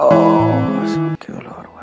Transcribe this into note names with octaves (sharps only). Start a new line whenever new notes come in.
E3 G#3
E4
A2
C4
G#3
E4
D#3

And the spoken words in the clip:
Oh, eso, qué dolor, weón.